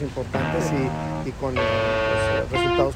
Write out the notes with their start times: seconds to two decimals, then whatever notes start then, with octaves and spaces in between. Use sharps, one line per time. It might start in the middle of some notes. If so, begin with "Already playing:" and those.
0.35 D#2 G#2
1.57 A4 C#5
2.55 F4